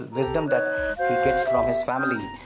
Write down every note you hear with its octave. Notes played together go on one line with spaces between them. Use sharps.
G4 A4 A#5
D#4 C#5 F#6
F#4 C5 F5 G6
G4 E5
C#4 D#6 F6 G6
A#5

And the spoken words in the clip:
wisdom that he gets from his family